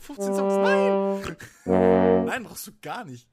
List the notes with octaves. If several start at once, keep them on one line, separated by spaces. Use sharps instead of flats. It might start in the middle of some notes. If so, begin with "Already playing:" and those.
G3
F#2 A#3